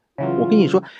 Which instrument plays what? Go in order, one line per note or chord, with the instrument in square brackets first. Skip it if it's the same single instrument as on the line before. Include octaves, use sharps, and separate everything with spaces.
[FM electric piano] C#3 E3 F#3 [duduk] F4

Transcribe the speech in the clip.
我跟你说，